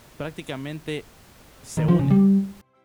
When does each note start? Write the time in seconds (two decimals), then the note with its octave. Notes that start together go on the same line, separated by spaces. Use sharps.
1.77 D#3
1.88 F3
1.99 C#3
2.10 G3